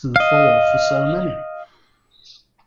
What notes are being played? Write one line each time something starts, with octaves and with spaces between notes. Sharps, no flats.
D#5 F5